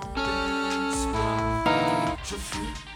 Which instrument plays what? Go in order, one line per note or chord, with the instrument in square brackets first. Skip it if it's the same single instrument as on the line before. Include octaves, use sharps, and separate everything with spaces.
[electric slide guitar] C#4 C#5 [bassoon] A4 [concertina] F6
[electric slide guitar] A2 [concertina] E4
[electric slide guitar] E2 A#2 D3 [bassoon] B3 [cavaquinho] D#4 A#4 F5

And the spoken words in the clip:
d'espoir. Je fuis